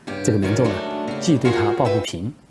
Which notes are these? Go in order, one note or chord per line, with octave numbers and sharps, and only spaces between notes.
G2 C#3 G4
D2 G2 D#3 F#3 C#4
F#3 G#3 A3 C#4 D4
C#3 G4
F4 F#4 G#4 A#4 F#5 G5
B4 E5 G5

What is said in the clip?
这个民众呢既对他抱不平，